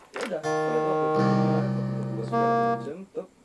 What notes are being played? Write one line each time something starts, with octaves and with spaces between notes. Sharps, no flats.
D#3 F4
C2 A#2
A#3